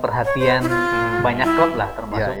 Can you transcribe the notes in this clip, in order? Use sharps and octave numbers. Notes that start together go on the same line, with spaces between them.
C#5
C5
E4
F4
E4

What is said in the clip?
perhatian Hmm. banyak klub lah termasuk Iya,